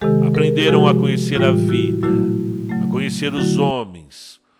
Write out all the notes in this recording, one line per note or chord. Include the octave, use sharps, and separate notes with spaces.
C3 D#3 G#3 G4 A4
G#4 A#4
G4
C3 F3 G#3 F#4 G#4
A2 E3 G3 F4 G4
E4 F#4
A#2 F#3 A3 E4 F#4
C#3 F#3 A3
D3 F#3 A3 E4 F#4